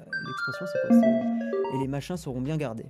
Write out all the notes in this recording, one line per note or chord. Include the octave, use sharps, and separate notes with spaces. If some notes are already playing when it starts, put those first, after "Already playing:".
G6
D6
F6
D5
C5
A#3
E5
A#3
C#5
G4
A#5